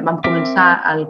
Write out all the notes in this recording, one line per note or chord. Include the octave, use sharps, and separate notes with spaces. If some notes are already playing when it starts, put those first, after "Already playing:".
C4 A#4 E5 D6